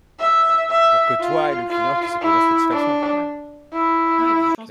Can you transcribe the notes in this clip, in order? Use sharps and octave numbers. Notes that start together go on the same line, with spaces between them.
E5
E5
F4
F4
E4
D4
E4